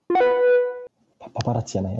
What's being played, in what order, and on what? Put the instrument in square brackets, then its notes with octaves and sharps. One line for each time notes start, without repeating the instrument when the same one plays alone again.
[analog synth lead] F4
F#5
B4